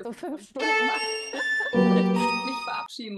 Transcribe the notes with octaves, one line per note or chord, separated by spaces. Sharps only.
A4
F7
A6
F#3 A#3 G4 B4
A#5 D#6